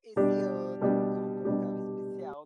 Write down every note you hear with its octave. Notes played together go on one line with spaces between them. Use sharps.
B2 G3 D4 G4
B2 G3 D4 G4
B2 G3 D4 G4